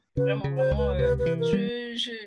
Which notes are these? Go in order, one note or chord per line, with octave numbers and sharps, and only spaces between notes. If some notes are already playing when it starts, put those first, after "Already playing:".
C#3 B4
C#3
C5
C#2
B4
C3 B4
B4
E3
A#4
G3